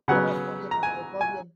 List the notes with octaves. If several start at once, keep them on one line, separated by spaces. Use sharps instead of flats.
C#3 F#3 B3 F#5
A#5
G#5
G#5